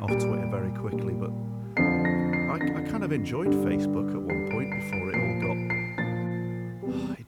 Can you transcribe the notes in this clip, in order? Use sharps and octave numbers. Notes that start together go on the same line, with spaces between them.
A#2 G3 D7
A#2 G3
F2 D3 F3 C7
A#6
C7
F2 D3 F3 A#6
G2 D3 G3
G2 D3 G3 C7
D7
C7
D7
A#2 F3 C7
D7
C7
A#2 F3 A6
E2 C3 G3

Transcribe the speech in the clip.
Mhm. off Twitter very quickly. But I, I kind of enjoyed Facebook at one point before it all got. I